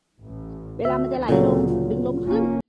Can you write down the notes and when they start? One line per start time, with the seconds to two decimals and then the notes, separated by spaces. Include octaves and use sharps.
0.20 A1
0.85 D2 F3 F#4 E5
1.29 A#2 C#3 F#3 A4
1.68 F4
2.24 F1 A#3 C#4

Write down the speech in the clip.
เวลามันจะไหลลงดึงลมขึ้น